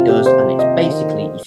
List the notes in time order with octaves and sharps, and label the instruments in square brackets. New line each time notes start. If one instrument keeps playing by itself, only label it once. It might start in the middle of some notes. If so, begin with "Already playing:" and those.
Already playing: [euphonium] C3 [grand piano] F4
[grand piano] G4
C5
D#5
[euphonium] D#3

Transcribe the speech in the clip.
does, and it's basically if